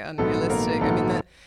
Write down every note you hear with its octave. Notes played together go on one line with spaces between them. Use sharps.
A#1 G#2 D#3 F#3 B3 A4
A#3 A#4
A#1 G#2 D#3 F#3 B3 A4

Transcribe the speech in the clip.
unrealistic i mean that